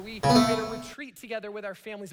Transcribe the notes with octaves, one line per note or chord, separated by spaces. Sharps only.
C#3
B3
A3